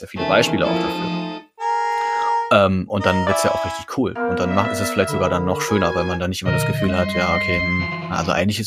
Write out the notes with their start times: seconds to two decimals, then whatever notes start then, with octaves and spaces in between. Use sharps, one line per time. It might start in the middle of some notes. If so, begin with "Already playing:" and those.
0.16 E2 C3 D#3 A3 C#4
0.62 F3 A#3 E4 A4 D#6
0.92 G#3 A3 D#4
1.60 G#4 A#4
3.00 A#4 D#5
3.27 C#4 E4 D5 E5
4.15 A#3 B3 A#4 C5
4.48 D5 E5
5.07 D3 B5
5.67 F#4 G#5
6.46 A#2 D3 E3 A#4 D#5
6.84 F#2 G3 C#4 C6
7.79 E3 F3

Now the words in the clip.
ja viele Beispiele auch dafür. Ähm, und dann wird's ja auch richtig cool. Und dann macht, ist es vielleicht sogar dann noch schöner, weil man dann nicht immer das Gefühl hat, ja, okay, hm, also eigentlich